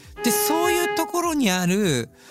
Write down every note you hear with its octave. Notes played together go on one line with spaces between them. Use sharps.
G#4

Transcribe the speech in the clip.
で、そういうところにある